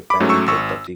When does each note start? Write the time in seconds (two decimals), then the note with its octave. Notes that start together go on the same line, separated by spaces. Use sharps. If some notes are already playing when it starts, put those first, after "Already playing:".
0.10 B5 D6
0.20 G#2 F#3 A3 C#4
0.29 C#6 E6
0.48 G#1 C#6 E6